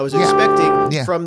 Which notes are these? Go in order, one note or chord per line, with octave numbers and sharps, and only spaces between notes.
D2 G4